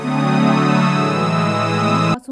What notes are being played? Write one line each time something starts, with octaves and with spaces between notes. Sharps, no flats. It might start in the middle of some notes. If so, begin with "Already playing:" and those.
Already playing: D3 F#3 A3 D#6
E6
A2 E3 G#3 E6
D#6